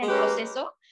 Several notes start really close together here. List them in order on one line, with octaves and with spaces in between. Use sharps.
G#3 G4 B4 C#4 A#3